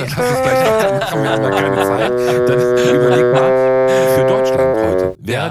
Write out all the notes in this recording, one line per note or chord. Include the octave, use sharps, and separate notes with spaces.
B3
C4
C4
A3
G3
A2
A2
G2
G2
A2
B2
C3
C3
A2
F#2